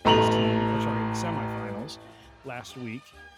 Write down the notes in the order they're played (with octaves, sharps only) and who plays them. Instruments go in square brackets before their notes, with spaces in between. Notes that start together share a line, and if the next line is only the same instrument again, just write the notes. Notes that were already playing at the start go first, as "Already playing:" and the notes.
[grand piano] A1 A3 A#5 F7 F#7